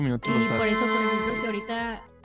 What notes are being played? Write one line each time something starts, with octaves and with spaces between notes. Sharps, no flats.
A3 C6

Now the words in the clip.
minutos. Y por eso, por ejemplo, si ahorita